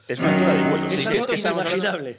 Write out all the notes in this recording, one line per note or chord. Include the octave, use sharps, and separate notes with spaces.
F#2 D#3 F#3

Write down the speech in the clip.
Es una altura de vuelo, Es sí, algo es que inimaginable.